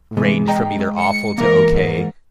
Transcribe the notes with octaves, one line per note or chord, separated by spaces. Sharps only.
C3 E3 G#3 B3
D#5 G5 A#5
C#7
E3 A#3 A#4
G#2